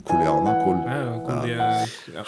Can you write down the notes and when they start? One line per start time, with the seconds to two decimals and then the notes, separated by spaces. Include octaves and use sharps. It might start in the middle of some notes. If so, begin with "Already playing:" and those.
0.09 E3 G#5
0.46 F#5
0.84 E3
1.60 F#5